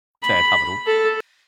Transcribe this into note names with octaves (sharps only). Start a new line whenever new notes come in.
B5
A4